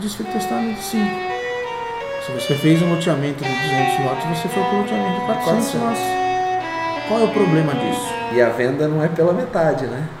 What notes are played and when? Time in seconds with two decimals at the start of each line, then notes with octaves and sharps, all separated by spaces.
0.24 F#4
0.59 G4
0.95 F#4
1.30 B4
1.65 A#4
2.01 C#5
2.37 D5
2.72 C#5
3.43 G4
3.78 F#4
4.14 A#3
4.49 B3
4.84 B3
5.55 C#4
5.91 F#4
6.61 E4
6.97 D4
7.32 C#4
7.68 B3
8.04 A#3